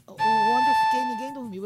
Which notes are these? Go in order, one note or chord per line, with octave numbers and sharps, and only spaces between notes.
A5